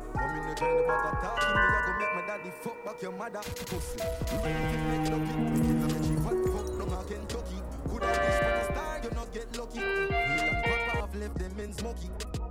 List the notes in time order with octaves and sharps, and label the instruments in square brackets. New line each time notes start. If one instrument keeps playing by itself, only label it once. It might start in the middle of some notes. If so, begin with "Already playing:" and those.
[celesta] G#5 A5 F6 A#6
B4 A#5 D7
G#5 C6 C#6 F6 G#6
D5 D6 F#6 B6 F7 F#7
B5 C6 F#6 G6 A6 B6
D#5 D7 E7
[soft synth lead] E5
[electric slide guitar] D#3 [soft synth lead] G5
[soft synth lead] A#3
F#4
[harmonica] F4 G4 D5
[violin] G4
F5
A#4